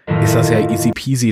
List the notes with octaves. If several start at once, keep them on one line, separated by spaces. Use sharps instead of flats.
F2 A2 D#3 F3 A3 D#4